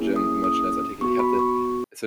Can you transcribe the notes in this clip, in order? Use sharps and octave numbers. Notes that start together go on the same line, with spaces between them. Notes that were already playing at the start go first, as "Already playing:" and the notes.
Already playing: A#3 C#4 E4 G#4
D#6
D#6
B3 F#4 C#6
B5
C#6